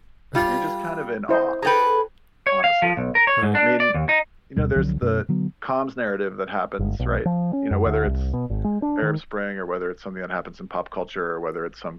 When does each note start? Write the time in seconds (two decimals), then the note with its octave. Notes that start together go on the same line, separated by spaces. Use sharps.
0.35 G3 F4
1.29 E4 C5 D#5
1.62 G#4 A4 B4 G5 A#5
2.47 C#5
2.64 F5
2.82 F3
2.97 B1
3.15 A#4
3.27 C#5
3.43 G#2
3.55 D4
3.80 D5
3.94 D#2
4.09 D#4
4.56 D2 B2 G3
4.75 C2 D3 F3 F#3
5.02 F#2 B2 A3 C#4
5.29 D3 F#3 B3
6.79 G1
6.99 B1
7.26 F3
7.53 C#4
7.71 F#2
7.86 D2
8.08 C2
8.34 B2
8.50 G#1
8.64 G#3
8.82 D4
9.02 D#3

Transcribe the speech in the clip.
You're just kind of in awe, honestly. Right. I mean, you know, there's the comms narrative that happens, right? You know, whether it's Arab Spring or whether it's something that happens in pop culture or whether it's some